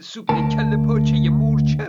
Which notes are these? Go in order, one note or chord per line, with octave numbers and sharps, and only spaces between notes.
D2 A#4 A5